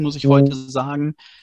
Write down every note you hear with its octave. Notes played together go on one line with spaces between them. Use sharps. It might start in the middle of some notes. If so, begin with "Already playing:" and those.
C#3